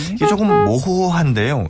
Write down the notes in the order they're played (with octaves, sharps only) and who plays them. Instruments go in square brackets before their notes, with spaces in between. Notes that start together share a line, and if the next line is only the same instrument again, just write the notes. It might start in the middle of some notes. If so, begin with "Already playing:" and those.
[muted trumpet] G#4
G#4